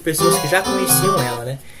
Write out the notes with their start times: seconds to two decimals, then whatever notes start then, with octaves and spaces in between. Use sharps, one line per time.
0.19 E3 G3 C4 G4 A#4
0.32 B4 C#5 F5 F#5 G#5
0.64 C3 B3 A4
0.88 C3 D#3 F#5 G#5
1.02 F#3 G4
1.17 B3 E4 A#4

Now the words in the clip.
pessoas que já conheciam ela, né?